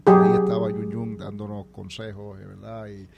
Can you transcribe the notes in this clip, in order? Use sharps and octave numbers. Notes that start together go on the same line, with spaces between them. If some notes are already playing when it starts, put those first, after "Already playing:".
F#3 G4 G#4